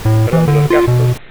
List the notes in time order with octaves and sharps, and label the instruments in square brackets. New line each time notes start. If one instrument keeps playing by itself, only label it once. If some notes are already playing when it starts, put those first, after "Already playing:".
[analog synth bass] A2
E3
D3
F4
B2